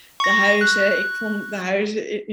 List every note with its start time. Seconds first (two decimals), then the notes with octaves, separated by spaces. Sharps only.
0.20 C#6 A#6
0.61 F#6